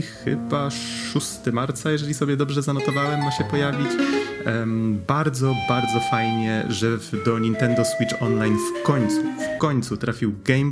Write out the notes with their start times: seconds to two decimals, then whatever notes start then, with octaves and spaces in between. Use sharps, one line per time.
0.19 A#2 A#3
1.04 C2
2.79 G#4
2.91 B6
3.06 F#5
3.21 A5
3.38 G#2
3.53 E3
3.73 B3
3.85 F4
3.99 C#4
4.13 G#4
5.47 G5
7.14 A4
7.53 E5
7.69 E5
8.05 E5
8.24 G4
8.43 F4
8.74 D5
8.98 D#4
9.24 C4
9.40 D#5